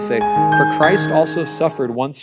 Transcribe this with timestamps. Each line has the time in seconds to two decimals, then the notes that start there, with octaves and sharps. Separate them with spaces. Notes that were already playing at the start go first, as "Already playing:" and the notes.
Already playing: G#3
0.21 G#5
0.36 D#3
0.52 G6
0.83 D#3 G#6